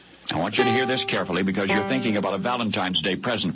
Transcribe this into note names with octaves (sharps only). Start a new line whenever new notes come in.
G4
G3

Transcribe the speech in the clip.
I want you to hear this carefully because you're thinking about a Valentine's Day present